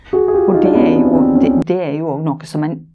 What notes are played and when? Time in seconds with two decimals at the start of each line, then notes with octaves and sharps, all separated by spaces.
0.13 F#4 G#4
0.28 G#4
0.34 F4 G4
0.54 D#4 F4
0.65 D4
0.75 B3 C#4
0.95 C4
1.15 C4
1.35 B3 C#4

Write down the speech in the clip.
Og det er jo det, det er jo noe som en